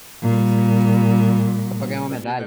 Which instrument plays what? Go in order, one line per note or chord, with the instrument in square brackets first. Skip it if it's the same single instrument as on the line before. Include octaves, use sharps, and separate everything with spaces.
[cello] A#2 G3